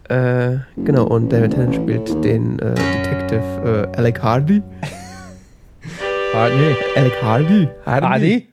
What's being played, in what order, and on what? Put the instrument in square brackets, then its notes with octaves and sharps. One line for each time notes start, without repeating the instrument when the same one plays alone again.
[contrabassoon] F#1
A1
G#1
D2
A1
A2
D#2
[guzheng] F#2 C#4
[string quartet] G4 B4 D5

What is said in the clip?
Äh, genau, und David Tennant spielt den äh, Detective äh, Alec Hardy. Hardy. Alec Hardy. Hardy.